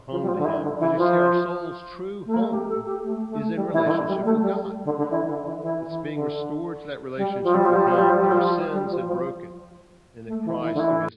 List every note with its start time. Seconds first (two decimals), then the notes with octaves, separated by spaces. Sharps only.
0.11 F3
0.22 G3
0.28 F3
0.37 D3
0.45 E3
0.62 D3
0.79 E3
0.97 F3
2.26 A3
2.33 A#3
2.41 A3
2.51 G4
2.69 A4
2.86 G4
3.04 A3
3.30 A3
3.55 G3
3.73 E3
3.85 D3
3.90 E3
4.07 G3
4.24 A3
4.42 G3
4.85 D3
4.97 D3
5.10 E3
5.28 D3
5.45 E3
5.62 E3
5.88 E3
6.13 D3
7.17 G3
7.43 F3
7.54 G3
7.65 F3
7.76 G3
7.87 F3
7.98 G3
8.09 F3
8.20 G3
8.31 F3
8.72 G3
8.90 F3
9.06 F3
10.27 A3
10.45 E3
10.62 E3
10.74 D3
10.79 E3